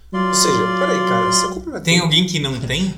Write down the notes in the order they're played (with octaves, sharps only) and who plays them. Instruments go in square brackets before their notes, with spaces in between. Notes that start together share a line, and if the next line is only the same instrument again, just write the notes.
[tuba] F#3 [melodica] F4 D5 C6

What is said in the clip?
Ou seja, peraí, cara, se eu. Tem alguém que não tem?